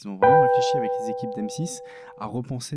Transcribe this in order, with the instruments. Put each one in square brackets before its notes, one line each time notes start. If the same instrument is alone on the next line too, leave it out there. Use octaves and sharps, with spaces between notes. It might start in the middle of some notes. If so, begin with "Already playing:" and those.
[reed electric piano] B4 G5